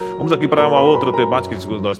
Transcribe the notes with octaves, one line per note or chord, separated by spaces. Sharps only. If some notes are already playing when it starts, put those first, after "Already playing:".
Already playing: F#3 A#4 A#5
F#3
A#2 A#4 A#5
B4 B5
A#5
F#3 B4 B5
A#4 A#5
F#2
F3